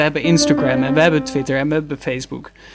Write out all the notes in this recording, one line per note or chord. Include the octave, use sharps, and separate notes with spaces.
D4
D4
C4
C4